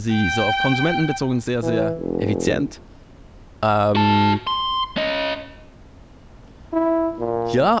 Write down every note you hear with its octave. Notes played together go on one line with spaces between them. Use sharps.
G5
E3
F1
F#4 A5
C6
C#4 D#5
E4
A#2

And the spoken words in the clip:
sie so auf Konsumenten bezogen sehr, sehr effizient. Ähm, ja,